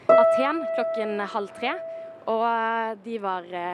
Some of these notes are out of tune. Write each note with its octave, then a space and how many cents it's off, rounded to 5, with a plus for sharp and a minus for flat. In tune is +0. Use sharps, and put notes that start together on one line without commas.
E5 -5